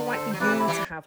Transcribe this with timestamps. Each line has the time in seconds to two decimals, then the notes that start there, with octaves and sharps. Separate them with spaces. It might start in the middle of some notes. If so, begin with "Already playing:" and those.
Already playing: D3
0.12 A4 C5
0.33 F#3
0.40 C3 E3 B4 D5
0.58 E4
0.67 E3 G3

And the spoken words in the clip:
all right for you to have